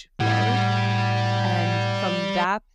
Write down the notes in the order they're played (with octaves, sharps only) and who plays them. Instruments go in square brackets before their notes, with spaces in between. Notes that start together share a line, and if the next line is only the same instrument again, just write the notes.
[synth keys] A2 F#5 G#6 [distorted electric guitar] G3 G4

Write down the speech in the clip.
to flow. And from that